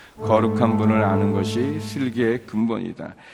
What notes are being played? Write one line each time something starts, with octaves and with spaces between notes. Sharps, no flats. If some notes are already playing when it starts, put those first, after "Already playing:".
G#2 A3